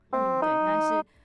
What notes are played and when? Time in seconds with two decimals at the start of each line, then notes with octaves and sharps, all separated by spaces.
0.13 C4
0.42 D#4